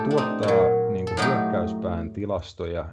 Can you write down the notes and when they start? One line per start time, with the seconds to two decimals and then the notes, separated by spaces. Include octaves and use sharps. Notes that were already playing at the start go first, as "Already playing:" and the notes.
Already playing: A2 G4 A4
0.11 D4
0.17 C4 D#4
0.43 A#2
0.48 F#3
1.07 A4
1.17 A2 F#3 D#4 G4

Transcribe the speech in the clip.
tuottaa niin kuin hyökkäyspään tilastoja